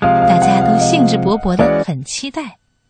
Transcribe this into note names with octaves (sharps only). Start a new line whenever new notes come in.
C3 F3 G#3 F5
F5
F#5
F5
D#5
E3 G#3 C#4 F#4 D5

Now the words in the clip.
大家都兴致勃勃的，很期待。